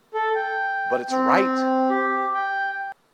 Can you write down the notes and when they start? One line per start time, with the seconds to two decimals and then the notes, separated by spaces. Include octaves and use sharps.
0.14 A4
0.35 G5
1.10 C4
1.90 G4
2.34 G5